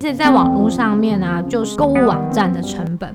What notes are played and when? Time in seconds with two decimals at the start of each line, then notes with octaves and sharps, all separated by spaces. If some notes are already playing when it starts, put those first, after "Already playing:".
0.08 C#3
0.25 A3 C4
0.42 E2
0.59 F3
0.76 C#3
0.93 G#3
1.10 D#2
1.27 F3
1.44 C#3
1.62 G#3
1.78 D#2
1.95 G3 B3
2.12 D#3
2.30 C4
2.46 F#2
2.63 G3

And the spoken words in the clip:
其实在网络上面啊，就是购物网站的成本。